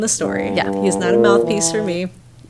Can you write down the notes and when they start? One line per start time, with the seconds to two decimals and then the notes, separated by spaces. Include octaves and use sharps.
0.20 G2
0.61 G2
1.02 A#2
1.43 E3